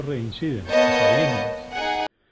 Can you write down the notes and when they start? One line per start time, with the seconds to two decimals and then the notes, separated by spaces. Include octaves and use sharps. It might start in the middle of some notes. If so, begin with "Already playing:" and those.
0.68 A#3 B3 C#5 D#5 A5 G6
1.73 D#4 G#4 F#5